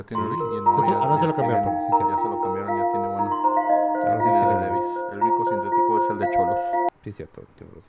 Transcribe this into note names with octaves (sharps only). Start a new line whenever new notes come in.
F4 C6
A#4
F4 A#5
G5
A#4
A#5
D#4 G5
A#4 F5
D#4 G5
A#4 A#5
F4 G5
A#4
F4 F5
A#4
D#4 A#5
C6
C5 A#5
F5
D#4 D#5
C5 F5
F4 F5
C5
F4
C5
F4 A#5
C5
F4
C5
F4 F5
C5
F4 F5